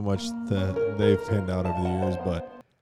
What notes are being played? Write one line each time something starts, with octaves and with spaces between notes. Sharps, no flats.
A#3
C#4
A#4
A#4
F4
A5
F#5
C5
B3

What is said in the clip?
much the they've panned out over the years. But